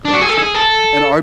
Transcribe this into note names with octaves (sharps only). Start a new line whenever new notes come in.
D4
F#4
G#4
A4
G#4
A4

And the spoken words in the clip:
Christ and our